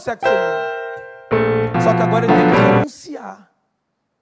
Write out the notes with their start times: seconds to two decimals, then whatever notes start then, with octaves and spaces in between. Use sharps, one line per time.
0.23 A#4 C5 E5 G5
1.31 A#1 A3
1.74 B2 F3
2.28 D3 F3 F#3 A3 B3
2.51 A#1 B2 G3 C#4 A4